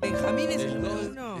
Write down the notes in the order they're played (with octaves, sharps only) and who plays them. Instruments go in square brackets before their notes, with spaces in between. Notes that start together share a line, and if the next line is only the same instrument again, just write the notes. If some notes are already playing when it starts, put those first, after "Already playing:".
[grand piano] A2 C5
D5
A2 C5
A2
A2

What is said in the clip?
Benjamín es el número dos- uno.